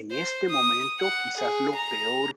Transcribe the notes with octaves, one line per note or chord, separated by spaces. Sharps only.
C5
D#6
F#5
G#4
A#5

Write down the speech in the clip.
en este momento quizás lo peor